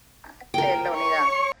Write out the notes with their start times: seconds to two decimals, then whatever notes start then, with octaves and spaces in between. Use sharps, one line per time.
0.54 A#4 G5
0.92 C#5 C#6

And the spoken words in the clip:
la unidad.